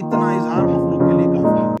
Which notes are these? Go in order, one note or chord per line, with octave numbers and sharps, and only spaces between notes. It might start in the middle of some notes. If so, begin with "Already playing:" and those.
Already playing: D#3 A#3 F4
D#3 A#3 F4
F2 C#3 F3
F2 C#3 F3
A#2 F3 G#3 D#4